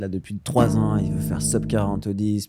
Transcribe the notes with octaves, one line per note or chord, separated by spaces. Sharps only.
G#1 D#3 A3 D4